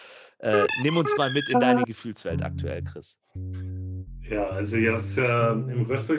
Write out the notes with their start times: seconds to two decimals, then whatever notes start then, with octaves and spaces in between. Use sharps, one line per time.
0.53 G#4
0.69 A5
0.88 C6
1.05 G#4
1.22 G#6
1.54 B3
2.30 F2 C#3
3.35 F#2
4.07 F1
4.51 G2
5.40 C3
5.91 A2